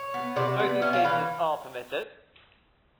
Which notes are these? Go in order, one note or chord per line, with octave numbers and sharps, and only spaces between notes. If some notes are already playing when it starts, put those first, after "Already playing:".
Already playing: C#5
B3
C3 D5
B3
C#4 E5
F5
E3 F5